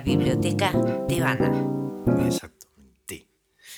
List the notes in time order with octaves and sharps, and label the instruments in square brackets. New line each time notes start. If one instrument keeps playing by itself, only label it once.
[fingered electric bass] G2 [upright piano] D3 F3 A#3
[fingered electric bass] A#2
A2
G#2
[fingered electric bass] A#2 [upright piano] G3 C4 E4
[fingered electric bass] C#3
C3
[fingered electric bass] C#3 [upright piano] G3 B3 D#4
[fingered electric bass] B2 [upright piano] F3 G#3 C#4
[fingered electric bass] B2